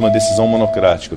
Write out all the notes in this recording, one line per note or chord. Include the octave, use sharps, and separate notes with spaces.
E5